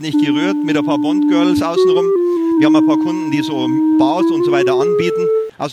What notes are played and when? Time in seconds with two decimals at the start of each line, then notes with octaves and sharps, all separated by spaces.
0.13 D4
1.76 F#4
1.96 G4
2.16 F4
2.37 E4
2.57 D#4
4.19 E4
4.40 F4
4.61 F#4
4.80 G#4
5.01 A4